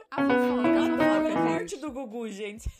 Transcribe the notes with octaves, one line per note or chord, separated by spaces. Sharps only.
C#4
B3
E4
D#4
E3